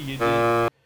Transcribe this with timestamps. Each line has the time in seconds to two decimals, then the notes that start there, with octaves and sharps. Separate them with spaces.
0.20 A#2